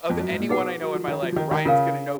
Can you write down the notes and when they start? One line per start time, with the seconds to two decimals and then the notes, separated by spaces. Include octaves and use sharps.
0.10 F2
0.20 F#2
0.30 G#2
0.40 A#2
0.49 B2 D#4 G#4 B4 F#5
0.82 F#3
0.95 F3
1.08 D#3
1.22 F3
1.32 F3
1.36 D#3
1.51 D#3
1.65 C#3 F4 A#4 F5 G#5